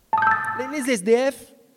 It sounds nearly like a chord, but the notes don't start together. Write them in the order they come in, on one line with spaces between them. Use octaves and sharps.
A5 D#6 G6 E6 A6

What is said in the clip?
Les, SDF,